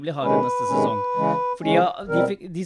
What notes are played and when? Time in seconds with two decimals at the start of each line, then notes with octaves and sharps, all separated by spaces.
0.22 C3 D#3 G#3 C#4 B4
0.69 C3 D#3 G#3 C#4
1.16 C#3 E3 G#3 C#4
1.62 C#3 E3 G#3 C#4
2.09 B2 G3 C4 A#4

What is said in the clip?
blir harde neste sesong. Fordi ja, de, de,